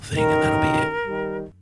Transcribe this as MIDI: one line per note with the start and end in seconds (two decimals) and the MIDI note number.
0.16 0.96 33
0.16 0.96 51
0.16 1.36 70
1.06 1.43 51
1.06 1.43 55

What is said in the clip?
thing and that'll be it.